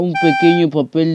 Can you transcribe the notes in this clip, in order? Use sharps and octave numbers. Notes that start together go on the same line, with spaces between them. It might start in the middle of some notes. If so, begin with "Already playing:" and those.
G5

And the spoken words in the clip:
un pequeño papel